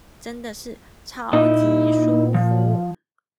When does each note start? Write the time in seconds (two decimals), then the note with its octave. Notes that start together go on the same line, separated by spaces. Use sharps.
1.33 A#2 D#4 E4 D#5
2.34 F3